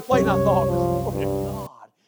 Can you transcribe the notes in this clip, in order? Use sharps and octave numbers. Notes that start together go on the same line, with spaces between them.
C2 F#2 C3 C#5
F3
G2